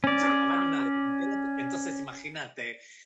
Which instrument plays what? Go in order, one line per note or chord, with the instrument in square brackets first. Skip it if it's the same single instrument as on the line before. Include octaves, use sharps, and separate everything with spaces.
[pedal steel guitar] C#4 D5